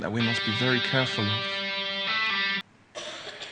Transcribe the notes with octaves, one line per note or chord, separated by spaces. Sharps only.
G3
A3
G3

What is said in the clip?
that we must be very careful of.